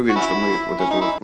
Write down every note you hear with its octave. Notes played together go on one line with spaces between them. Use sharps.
F#4
C#4 E4
C#4
D#4
E4